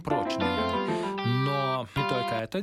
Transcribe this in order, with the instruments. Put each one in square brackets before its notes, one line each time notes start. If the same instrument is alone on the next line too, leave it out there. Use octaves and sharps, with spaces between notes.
[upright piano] D4 F4
C4 E4
[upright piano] B3 D4 [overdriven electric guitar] F4
[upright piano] A3 C4
G3 B3
F3 A3
G3
[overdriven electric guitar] G4
[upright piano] G3 [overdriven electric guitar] F4